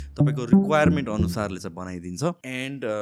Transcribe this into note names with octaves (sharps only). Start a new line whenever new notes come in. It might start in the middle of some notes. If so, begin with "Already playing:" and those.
Already playing: C#2
D3
G3
F2
F2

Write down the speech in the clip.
तपाईँको रिक्वायरमेन्ट अनुसारले चाहिँ बनाइदिन्छ। And